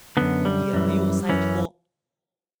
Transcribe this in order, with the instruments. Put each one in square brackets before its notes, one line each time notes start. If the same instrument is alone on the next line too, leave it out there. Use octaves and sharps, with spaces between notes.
[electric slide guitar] F#2 D3 B3
G3
F#2 E3
F#2 E3 C#4